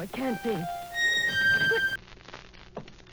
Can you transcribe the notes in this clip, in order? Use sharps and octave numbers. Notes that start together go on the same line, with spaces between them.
G5
F5
A#6
G6